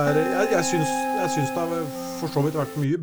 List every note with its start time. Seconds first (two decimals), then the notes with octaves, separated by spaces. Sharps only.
0.07 C4 G#5
1.89 F3
2.54 A4